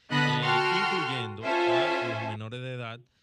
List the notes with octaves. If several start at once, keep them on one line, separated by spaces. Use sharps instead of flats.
D3 B3 D#5 A5 B5 F#6
F#4 A4 G5 C6 F6
C#4 F4 A4 C5 E5 G#5